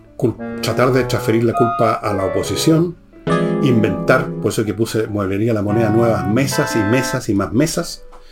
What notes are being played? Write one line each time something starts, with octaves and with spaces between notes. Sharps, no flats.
A#2 A#3
B2
F5 D#6
G#4 C5
D4 C#5 D5 E5
C#2 G2 A#2 C#3
E3 F3 G#3 C4 G#4 D5
C2 F#2 A2 F#4
A4 B4 C5 E5 A5
B3 D4